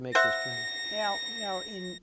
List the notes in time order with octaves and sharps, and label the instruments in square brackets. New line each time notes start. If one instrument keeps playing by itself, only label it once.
[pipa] C5 E5 F#5 [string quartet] A#6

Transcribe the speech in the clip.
make this journey. Now, now in